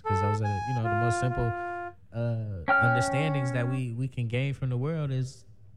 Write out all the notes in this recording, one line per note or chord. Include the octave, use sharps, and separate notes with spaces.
A4
G#5
F4
F4
C#4 G5 F6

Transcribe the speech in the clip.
Because those are the you know the most simple uh understandings that we we can gain from the world is